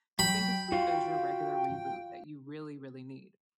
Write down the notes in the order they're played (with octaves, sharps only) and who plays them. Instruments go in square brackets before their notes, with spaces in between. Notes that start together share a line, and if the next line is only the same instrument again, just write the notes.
[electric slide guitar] F#3 [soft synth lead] G5 [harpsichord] B5
[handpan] F4 [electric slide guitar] F#4 F5